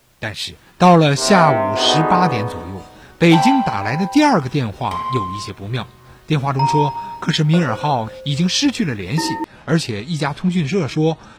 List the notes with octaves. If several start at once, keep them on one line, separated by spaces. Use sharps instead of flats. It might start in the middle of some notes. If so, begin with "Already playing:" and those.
D#2 C3
D3 F3 B3 D#4 F#4 G#4
C5 G5 A5 B5
C6
A#5
C5
E4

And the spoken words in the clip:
但是，到了下午十八点左右，北京打来的第二个电话有一些不妙。电话中说，克什米尔号已经失去了联系，而且一家通讯社说，